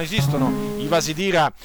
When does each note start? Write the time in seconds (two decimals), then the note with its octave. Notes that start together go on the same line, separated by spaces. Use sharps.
0.18 C#3
0.28 D3
0.37 C4
0.47 G#3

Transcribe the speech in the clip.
esistono i vasi d'ira